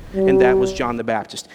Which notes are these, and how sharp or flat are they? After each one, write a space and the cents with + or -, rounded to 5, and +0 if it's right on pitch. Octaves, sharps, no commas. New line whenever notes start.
G3 -45